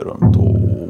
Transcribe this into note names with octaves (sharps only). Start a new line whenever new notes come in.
F2 G#2 B2 F3